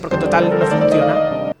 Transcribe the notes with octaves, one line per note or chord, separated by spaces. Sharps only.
F2 D3 G3 D4 C5
D5
A4
A#4
C5
D#3 A3 D#4 D5
D5
D#5
F5
D#5
C3 G3 D4